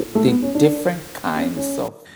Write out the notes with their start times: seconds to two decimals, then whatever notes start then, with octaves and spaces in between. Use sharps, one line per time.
0.15 A3
0.27 B3
0.42 C#4
0.55 D4
1.36 C#4
1.56 C#4